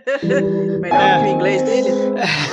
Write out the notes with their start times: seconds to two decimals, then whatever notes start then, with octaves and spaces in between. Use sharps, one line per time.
0.22 E3 G3
0.91 D#2 D#3 C4 G#5
1.66 G#3 B4